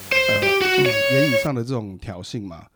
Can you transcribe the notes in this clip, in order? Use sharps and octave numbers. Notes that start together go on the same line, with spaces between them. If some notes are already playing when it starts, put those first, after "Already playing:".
C5
G4
F#4
C#5